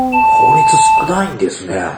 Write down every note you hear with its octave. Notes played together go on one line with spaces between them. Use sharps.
A5